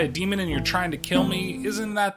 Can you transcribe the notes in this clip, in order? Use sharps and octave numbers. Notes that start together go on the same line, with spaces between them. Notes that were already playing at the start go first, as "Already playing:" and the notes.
Already playing: E2 D3
A#1 A2 E3
A#1 A2 E3 A3 C4